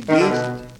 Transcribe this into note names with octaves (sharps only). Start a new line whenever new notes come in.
D#3
D3
B2